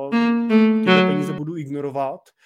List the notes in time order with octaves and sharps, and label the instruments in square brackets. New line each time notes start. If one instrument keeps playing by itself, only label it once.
[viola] A#3
A3
F#3